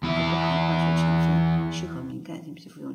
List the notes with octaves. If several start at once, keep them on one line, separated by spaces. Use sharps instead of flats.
E2 E4